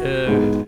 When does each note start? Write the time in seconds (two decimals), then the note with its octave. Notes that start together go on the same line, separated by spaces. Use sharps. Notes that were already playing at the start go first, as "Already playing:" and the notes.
Already playing: F#4
0.26 G#2 G#3 B3